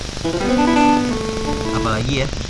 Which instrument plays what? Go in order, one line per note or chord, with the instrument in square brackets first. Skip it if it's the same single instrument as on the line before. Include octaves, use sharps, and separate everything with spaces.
[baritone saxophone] E3
F3
[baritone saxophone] G3 [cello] B3
[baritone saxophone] C4
D4
E4
D4
[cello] A3
[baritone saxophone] D4
E4